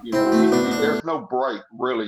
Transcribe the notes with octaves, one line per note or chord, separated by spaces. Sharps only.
C4 E4
F#4
A3
F#4
B3 D4
B3
D4
A3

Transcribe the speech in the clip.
you know, you, you, there's no break, really.